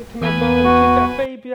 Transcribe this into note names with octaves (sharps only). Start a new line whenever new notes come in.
E2 B3 B4 G#5
F#4